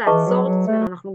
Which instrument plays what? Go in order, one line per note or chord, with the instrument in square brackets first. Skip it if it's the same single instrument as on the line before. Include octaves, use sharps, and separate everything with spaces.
[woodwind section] E3 [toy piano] G#4 B4 D#5 A5 C#6
[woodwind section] F#3
F#3
A3